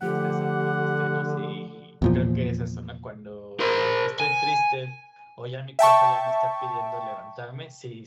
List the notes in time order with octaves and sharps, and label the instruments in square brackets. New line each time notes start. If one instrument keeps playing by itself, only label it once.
[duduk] D3 [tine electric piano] F3 A3 [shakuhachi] G4 [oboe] F#5
[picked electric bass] E2 A#2 F3
[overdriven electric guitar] A#4 C5
G#5
[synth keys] E5 G5 A5 C#6